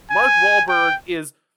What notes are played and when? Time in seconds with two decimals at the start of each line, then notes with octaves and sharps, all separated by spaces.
0.11 G#5
0.69 G5